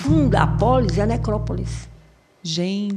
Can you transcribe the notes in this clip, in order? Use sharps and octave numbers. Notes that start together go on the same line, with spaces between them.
A#1 D#3 F3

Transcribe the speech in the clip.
funda a polis é a necrópolis. Gente.